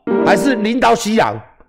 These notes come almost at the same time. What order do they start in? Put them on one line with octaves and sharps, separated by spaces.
A#3 G3 A#4 E4 D4